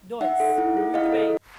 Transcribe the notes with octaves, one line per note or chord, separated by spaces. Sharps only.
D#4 E5 F#5
A4
E4
G#4
E4 D#5 F5
A4